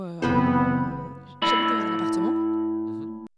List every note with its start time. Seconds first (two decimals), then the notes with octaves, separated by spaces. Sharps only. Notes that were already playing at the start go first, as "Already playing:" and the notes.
0.22 F#1 B3 C4 B4 C5
1.42 A2 E4 D5 B5